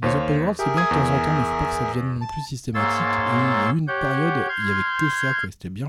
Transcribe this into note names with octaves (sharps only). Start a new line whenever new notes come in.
D#2 C5 C#5 F5
G4 G#4 A#4 E5
D#6 G#6
E2
A5
G#2 A#3 C#5 C6 E6 A6
G4 C#5 F#5 G6
C6 F6 G6 G#6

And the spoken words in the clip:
Des open world c'est bien de temps en temps mais il faut pas que ça devienne non plus systématique. Et il y a eu une période, il y avait que ça quoi, c'était bien